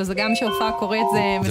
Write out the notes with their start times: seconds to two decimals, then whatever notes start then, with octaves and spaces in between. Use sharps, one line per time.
0.16 C5 C#7 D7 E7
0.28 F5 E7
0.47 G4 C6 C#6 F#6 G7
0.69 F5 A#5
0.97 G4 F5 G#5 A#5 B5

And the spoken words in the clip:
אז גם שהופעה קורית זה משמח.